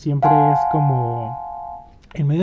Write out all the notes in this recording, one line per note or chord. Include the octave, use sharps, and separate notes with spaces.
F5 F#5 G#5 A5 C6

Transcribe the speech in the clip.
siempre es como en medio